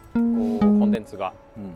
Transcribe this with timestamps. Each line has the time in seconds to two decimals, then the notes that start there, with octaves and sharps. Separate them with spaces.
0.15 A#3
0.61 G#3